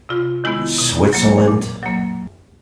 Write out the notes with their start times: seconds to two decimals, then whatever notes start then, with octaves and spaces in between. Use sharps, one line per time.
0.09 C3 F4
0.44 D#3 G#3 B3 E4
0.78 B2
1.13 F#3 A#3
1.48 A#2
1.83 F#3 A#3